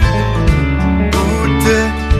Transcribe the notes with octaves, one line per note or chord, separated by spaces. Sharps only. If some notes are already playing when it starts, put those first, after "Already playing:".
G#3
E3
C#3
F#2
G#3
E3
C#3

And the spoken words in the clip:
Où t'es